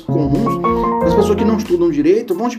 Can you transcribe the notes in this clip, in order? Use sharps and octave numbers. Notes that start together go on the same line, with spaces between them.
C#3
C#3
F3 C#6
A#3 C#6
A#5
A#3 C6
A#5
F2 C5
A#4
F3 G#4
A#3 A#4